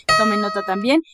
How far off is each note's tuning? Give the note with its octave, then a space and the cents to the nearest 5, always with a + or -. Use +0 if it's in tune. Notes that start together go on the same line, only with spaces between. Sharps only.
D#5 +35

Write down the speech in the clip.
Tomen nota también.